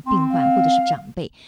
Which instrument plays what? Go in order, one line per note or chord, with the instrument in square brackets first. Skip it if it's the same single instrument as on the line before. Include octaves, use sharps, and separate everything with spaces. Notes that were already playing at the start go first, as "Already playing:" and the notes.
[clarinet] C4 [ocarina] C6
[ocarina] F5